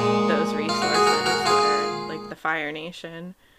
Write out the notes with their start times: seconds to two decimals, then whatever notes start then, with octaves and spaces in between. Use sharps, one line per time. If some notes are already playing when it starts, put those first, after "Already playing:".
Already playing: A#2 G#3
0.69 F4
0.82 F#4
0.94 G#4
1.07 F#4 A#4
1.26 F#4 A#4
1.46 F4 G#4